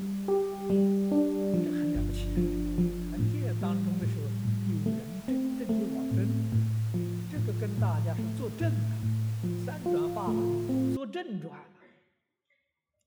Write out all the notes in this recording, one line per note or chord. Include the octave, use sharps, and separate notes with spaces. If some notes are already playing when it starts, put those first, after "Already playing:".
Already playing: G3
G4
G3
D4
F3
G1
F3
F3
A2
G3
A2
A2
A3
C4
A3
A2
A2
F3
A2
A2
A3
A2
A2
F3
F4
A3
C4